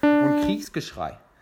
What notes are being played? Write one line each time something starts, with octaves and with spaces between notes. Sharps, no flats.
D4